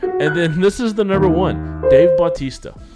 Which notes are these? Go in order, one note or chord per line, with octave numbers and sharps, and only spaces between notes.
F#4
F#6
D#2
C5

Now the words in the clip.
and then this is the number one, Dave Bautista.